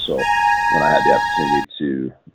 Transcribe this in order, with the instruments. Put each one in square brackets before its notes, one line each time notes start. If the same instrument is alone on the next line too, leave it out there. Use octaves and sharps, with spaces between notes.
[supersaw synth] G#5 A#5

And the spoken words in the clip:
So when I had the opportunity to,